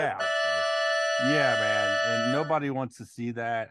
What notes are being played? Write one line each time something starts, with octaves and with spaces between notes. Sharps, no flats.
D5 E5 F#6